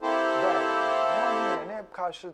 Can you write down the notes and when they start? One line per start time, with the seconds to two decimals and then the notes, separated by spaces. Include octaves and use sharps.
0.01 A#3 C4 E4 G4 A4 C5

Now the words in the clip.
değerlendirilmiyor. Onun yerine hep karşı